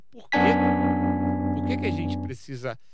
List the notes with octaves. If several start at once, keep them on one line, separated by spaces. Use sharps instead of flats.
F#2 B3 D4 G#5 B6